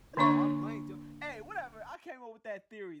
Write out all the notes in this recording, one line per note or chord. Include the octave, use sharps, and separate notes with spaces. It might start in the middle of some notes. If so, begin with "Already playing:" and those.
D3 A#3 D4 C#5 C#6